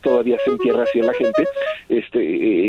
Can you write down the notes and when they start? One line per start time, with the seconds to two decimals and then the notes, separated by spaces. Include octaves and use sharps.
0.06 C#5
0.38 C#5
0.48 G#4
0.59 F#4
0.70 G#4
0.85 C#5
1.02 C#5
1.13 B4
1.23 C#5
1.34 D#5
1.44 C#5
1.56 C#5
1.66 D#5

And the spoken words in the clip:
todavía se entierra así a la gente, este,